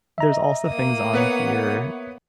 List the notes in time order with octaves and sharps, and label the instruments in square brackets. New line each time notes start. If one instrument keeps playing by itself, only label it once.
[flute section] D#5 [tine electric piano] E5 A#5
[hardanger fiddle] A#3 D#6
[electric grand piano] B3 B4 C#5 [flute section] F#5